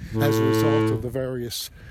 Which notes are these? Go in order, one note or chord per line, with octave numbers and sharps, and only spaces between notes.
A2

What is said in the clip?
as a result of the various